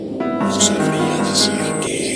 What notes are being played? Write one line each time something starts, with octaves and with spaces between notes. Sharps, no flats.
B3 E4
G2
G#3
D#3
B3 F4
G2
G#3
D#3